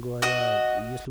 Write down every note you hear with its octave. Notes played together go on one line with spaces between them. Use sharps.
F#4 D#5